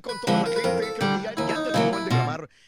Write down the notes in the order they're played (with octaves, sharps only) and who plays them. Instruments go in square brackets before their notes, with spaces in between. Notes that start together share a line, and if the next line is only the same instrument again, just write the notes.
[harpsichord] B4
[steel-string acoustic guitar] D3 F3 G#3 C4 [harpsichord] B4
[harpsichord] A#4
B4
[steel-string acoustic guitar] F2 [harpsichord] A#4
[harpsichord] A4
[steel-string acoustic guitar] D3 G3 [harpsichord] G4
[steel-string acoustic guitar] D#2 [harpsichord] E4
[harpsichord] E4
D#4
D#4
[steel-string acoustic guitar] C#3 F#3 A#3 [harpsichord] E4
[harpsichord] E4
[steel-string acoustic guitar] B2 [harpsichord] F4